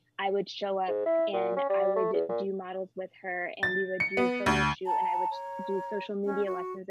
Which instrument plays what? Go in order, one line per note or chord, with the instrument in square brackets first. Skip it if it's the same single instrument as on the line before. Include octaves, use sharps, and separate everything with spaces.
[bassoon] G#2
E4
A#2
C#4
G3
A3
E2
A#2
[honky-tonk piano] A6
C#7
B3
D2
[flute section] F#5 A5 A#5
C#5 A#5
C#4 D#5
F#4